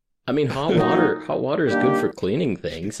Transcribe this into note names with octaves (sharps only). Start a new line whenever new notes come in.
A#2 F#3 A#3 D#4 F#4
D#3 G3 A#3 D4 G4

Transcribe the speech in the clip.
I mean, hot water. hot water is good for cleaning things.